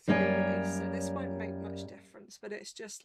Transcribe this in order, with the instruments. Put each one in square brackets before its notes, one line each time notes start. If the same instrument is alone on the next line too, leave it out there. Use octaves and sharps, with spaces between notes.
[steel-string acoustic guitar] F#2 G3 A#3 C#5 D5 G#5